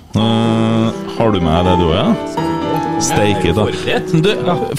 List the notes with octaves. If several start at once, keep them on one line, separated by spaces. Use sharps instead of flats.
G3 G#5
E3
E3
G3
C4
G3
G#5
E3 A5
A3
D4
E3 A#5
D4
G#5
E3
D#3 G#5
F#3
D#3
D#3
F#3
B3
C3 G5